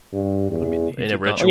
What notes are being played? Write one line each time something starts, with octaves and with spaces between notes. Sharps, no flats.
G2
E2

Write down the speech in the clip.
I mean, he In a ritual.